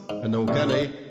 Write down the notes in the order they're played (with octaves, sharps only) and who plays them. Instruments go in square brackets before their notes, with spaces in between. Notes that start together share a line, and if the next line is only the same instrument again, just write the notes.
[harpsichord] G#2
[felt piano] A2 C3 [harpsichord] G3
[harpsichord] D4 A#4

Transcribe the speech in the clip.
أنه كان إيه؟